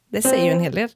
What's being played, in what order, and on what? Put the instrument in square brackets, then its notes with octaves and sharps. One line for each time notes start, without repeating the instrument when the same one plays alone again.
[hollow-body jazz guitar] C4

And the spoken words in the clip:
Det säger ju en hel del.